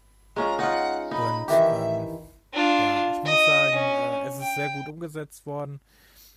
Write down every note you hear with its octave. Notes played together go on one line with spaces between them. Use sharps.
G#3 C#4 F4 A#5
D#4 F4 F#5
D#4 B5
D#3 E3 G4 E5
D4 F4
D#5
C#4
G5